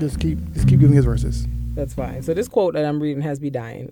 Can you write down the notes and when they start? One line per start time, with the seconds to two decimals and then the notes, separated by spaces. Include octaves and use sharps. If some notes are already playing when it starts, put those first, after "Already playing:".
0.13 D#2 F3
0.58 G2 C3
1.02 A#1
1.98 F2